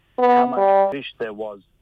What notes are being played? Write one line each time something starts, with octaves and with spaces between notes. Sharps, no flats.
B3
G3